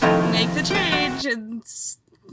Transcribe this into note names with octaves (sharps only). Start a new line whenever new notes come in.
C3 D#3 F3 A3 E4 A#5
G5 A5
F#4